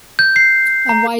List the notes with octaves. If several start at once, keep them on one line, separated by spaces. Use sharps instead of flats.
G6
C7
A#5